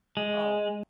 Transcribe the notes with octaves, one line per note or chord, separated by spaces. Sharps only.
G#3